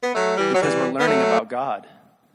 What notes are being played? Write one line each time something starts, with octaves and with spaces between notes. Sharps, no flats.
B3
F#3 A3
E3 G3
F#3
E3 G3
B3
F#3 A3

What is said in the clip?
because we're learning about God.